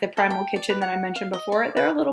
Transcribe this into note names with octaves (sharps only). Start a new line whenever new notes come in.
A4
G5
D5
B4
F#5
F5
D#5
D5
B4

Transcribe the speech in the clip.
the Primal Kitchen that I mentioned before, they're a little